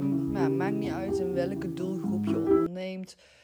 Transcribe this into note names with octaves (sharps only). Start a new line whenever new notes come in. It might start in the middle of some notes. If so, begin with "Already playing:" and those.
Already playing: C#3
E3
C#3 G4
E3
E2
E2 G4
C#3
E3
E3
G#2
E3
G4
E4